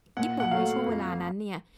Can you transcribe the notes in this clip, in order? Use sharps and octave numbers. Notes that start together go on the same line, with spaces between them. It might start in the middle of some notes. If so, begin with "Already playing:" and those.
A#2 F#5
F#5
F#3 A3 F5
F2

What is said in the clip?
ญี่ปุ่นในช่วงเวลานั้นเนี่ย